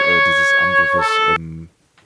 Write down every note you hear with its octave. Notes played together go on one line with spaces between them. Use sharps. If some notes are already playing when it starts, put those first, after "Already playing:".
Already playing: C#5
A4